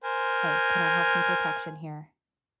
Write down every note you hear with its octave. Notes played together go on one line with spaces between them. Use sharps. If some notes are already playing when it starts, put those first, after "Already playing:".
A#4 C5 G#5